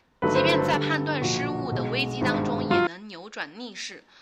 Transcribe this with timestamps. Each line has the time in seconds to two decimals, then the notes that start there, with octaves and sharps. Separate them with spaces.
0.22 G1 G2 D#3 F#3 A3 B4
0.35 C5
0.47 B4
0.60 A4
0.72 G1 G2 D3 G3
1.22 B1 A#2 F3 F#4
1.72 B1 B2 G#3
2.21 G#1 G2 D#3 G#3
2.70 F#3 F4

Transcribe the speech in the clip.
即便在判断失误的危机当中，也能扭转逆势。